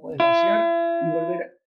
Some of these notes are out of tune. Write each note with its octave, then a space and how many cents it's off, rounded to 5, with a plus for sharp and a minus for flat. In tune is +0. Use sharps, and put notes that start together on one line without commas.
E4 +40